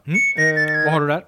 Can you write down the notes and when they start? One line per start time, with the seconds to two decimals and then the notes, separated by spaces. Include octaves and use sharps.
0.14 C#7
0.38 A#6
0.56 A6
0.68 A6
0.74 G#6